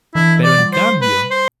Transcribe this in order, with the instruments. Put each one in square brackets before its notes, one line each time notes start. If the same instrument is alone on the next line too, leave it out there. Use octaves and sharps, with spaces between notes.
[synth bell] E3 [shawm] E4
[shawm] D5
[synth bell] G3
[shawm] C5
B4
C5